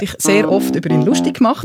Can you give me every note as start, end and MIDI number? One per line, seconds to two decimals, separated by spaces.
0.25 0.50 51
0.51 0.75 36
0.89 1.02 47
1.11 1.29 41